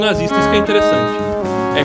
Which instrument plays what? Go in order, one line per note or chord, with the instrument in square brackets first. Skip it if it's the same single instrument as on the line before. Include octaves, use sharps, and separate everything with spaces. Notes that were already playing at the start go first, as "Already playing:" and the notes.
Already playing: [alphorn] G#3
[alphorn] G#3 [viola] C#4
[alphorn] G#3 [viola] D#4
[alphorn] F#3 [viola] C#4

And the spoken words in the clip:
nazista, isso que é interessante. É